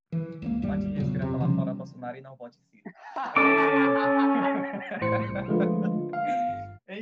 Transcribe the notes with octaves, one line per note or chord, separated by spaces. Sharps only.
E3
C#2 G3 A#3
G#1 D#2 G3
E2 A#2 C#3 F#3
C3
C#3 F3 G3 C#4
C#4 A4 D6
A1 A2 C5 C#7
C2
D3 F3 G#3 A3 F4 B4
F5
G1